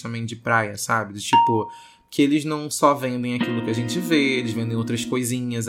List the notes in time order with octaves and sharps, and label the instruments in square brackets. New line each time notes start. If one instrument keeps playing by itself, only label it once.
[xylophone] A#5
[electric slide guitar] A#3 B3 D#4 F4 C5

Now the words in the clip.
também de praia, sabe? tipo, que eles não só vendem aquilo que a gente vê, eles vendem outras coisinhas